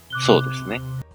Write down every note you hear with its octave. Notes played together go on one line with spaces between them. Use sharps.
C3 D6 F#6 G7